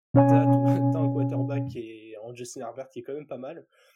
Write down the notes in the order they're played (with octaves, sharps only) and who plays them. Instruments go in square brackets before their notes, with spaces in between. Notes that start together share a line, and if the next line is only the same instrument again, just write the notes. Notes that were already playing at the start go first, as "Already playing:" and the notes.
[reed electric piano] B2 C#4 C#5 G#5